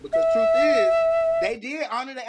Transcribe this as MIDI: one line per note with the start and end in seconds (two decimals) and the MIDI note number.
0.13 1.45 76